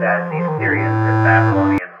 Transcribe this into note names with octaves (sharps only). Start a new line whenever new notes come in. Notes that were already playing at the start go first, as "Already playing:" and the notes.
Already playing: F3
D#3
F3
D#3
A2
G2
A2
G2